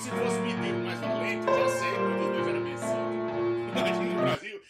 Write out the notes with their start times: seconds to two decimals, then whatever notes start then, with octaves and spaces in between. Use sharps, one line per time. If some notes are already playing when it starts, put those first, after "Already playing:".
Already playing: A2
0.11 F#3 A#3
0.57 A#2
1.03 A3
1.47 A#2 C5
1.92 G3 A#3
2.38 A#2
2.82 A3
3.28 A#2
3.73 F#3 A3
4.17 C3 D#5